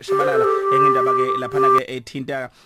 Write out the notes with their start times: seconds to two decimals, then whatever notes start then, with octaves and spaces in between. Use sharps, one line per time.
0.08 G4
0.21 C5
0.33 A4
0.44 G4
1.53 G4